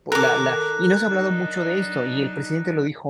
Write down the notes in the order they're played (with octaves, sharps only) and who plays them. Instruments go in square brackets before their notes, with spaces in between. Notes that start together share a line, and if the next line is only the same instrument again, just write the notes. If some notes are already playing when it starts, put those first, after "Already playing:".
[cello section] D#3 [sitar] A4 [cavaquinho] A#4 D6 [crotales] F#6
[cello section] F#3 D4 D#4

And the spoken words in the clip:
la, la, y no se ha hablado mucho de esto, y el presidente lo dijo